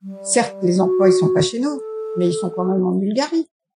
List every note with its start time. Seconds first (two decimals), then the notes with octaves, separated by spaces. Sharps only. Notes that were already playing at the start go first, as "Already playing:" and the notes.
0.01 G3
0.78 F#4
1.68 A4